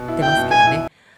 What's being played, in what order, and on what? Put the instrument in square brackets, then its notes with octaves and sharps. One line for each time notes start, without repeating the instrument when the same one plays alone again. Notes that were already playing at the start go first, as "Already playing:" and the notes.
Already playing: [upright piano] B2
E4
[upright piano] E4 [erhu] G5
[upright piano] B2
[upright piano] B2 [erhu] G#5
[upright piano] E4